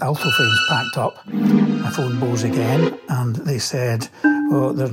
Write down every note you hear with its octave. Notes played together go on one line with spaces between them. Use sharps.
E6 F#6
D#3 G3 G#3 A#3 B3 D4
D#6 F6 G6
C4 E4
C4 F4 G#4 A#4 B4
D4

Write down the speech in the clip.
Alto frames, packed up, I phoned Bose again, and they said, oh, "There's